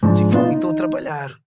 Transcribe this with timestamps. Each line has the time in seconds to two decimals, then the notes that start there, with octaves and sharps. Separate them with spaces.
0.03 G#2 F3 D4
0.32 A#2 B3 D4 F4
0.44 D#4